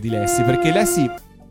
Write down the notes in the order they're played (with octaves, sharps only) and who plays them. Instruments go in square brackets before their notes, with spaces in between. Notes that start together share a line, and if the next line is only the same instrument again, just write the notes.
[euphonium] F4 [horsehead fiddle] F5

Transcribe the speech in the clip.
di Lessi, perché Lessi